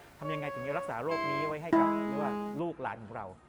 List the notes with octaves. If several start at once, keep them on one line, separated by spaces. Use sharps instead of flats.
C#5
G2 E4 C6
G#3 E4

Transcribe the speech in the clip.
ทำยังไงถึงจะรักษาโรคนี้ไว้ให้กับเรียกว่าลูกหลานของเรา